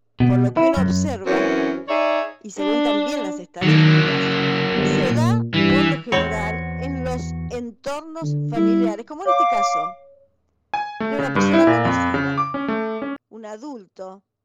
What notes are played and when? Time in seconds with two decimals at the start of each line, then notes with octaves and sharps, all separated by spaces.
0.20 B2
0.57 E4
0.77 F#2
1.26 F#2 E3 C4 C#4
1.88 D#4 G#4 C#5 D5 E5
2.58 D4
3.62 D#3 F#3 A#3
4.03 C#3
4.73 G1
5.09 A#2
5.54 G2 E3
6.12 E2 C4 F#4 C#5
8.22 D3
8.55 G3 E4
9.26 C#5 F5 D6
10.74 G#5
11.00 A3
11.19 C#3
11.36 G2
11.53 E4
11.67 A#2
11.85 F2
12.14 C#3
12.38 D6
12.54 C#4
12.68 A3
13.02 C#4